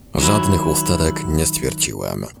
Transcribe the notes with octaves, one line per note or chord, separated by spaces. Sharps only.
D#3 F#3 E4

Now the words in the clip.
Żadnych usterek nie stwierdziłem.